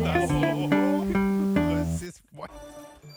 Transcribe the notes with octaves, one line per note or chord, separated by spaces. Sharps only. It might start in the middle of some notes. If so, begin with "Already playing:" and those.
Already playing: E2
F4
D3
E4
G3 D4
G3
E2 D4